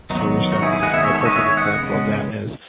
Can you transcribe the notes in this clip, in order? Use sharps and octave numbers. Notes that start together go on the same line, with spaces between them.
D#3 F#3 B3 D#4
D#4 F#4
E4 G#4
E4 G#4
D#5 F#5
D#3 G#3 B3 E5 G#5
C#5 E5
A4 C#5
B4 D#5
C#5 E5
D#5 F#5
C#3 G#3 B3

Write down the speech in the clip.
So we're starting to say a perfect example of that is